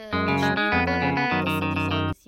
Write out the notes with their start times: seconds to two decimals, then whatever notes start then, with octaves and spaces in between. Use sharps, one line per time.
0.13 F#2 G#3
0.28 C#3
0.43 G#3
0.57 G#3
0.72 F2 B3
0.87 B3
1.02 C#3
1.17 B3
1.31 F#2 D#3
1.47 D#3
1.62 D#3
1.76 D#3
1.91 D#3